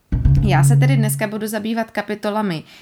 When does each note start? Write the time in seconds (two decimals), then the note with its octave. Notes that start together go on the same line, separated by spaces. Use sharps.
0.12 B2
0.25 C#3
0.37 C#3